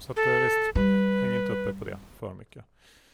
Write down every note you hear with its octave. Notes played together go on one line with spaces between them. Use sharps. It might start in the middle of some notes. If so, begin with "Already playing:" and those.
A4
G3 B4